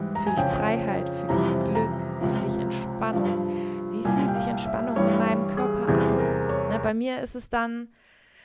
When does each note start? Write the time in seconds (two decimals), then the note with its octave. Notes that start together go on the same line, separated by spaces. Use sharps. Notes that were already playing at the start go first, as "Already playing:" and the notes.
Already playing: G#2 E3 G3
0.15 A#5
0.27 G#5
0.37 F2 C#3 F3 G5
1.29 F2 C3 E3 G3 A#5
1.75 A#5
2.21 C#2 C3 F3
3.13 G2 F3
4.05 C2 A#2 G3 G#5
4.28 G5
4.35 F5
4.66 E5
4.96 G2 E3 G3 C#5
5.27 C#5
5.57 G#4
5.88 E2 C3 E3 G3 G#4
6.08 C5
6.19 A#4
6.49 C#5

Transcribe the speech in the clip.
Fühle ich Freiheit? Fühle ich Glück? Fühle ich Entspannung? Wie fühlt sich Entspannung in meinem Körper an? Ne, bei mir ist es dann,